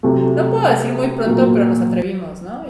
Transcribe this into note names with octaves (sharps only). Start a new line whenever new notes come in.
C3 F#3 A3
A#2 F#3 A#3